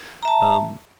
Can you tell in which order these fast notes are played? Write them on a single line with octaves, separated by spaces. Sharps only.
A#5 E5 A5